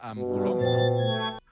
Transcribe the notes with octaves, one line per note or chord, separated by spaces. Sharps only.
G2 B2
A#2 C5 G5 A6
A3 G#6